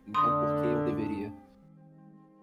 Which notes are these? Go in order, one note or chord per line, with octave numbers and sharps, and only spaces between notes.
F2 D3 A3 D4 C6 D#6